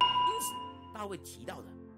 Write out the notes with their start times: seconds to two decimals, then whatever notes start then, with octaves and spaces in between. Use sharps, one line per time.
0.01 B5